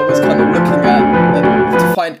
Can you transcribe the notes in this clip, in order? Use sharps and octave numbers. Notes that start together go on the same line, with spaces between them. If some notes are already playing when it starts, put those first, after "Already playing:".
Already playing: C5
D3
D2
D2
F3
D3
D2
D2
F3 B4
D3
D2
D2
F3 B4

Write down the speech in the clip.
was kind of looking at uh, to find